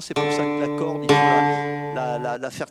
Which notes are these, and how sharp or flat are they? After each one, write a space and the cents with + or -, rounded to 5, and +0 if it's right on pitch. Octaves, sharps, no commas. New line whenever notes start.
D3 +0
D3 -20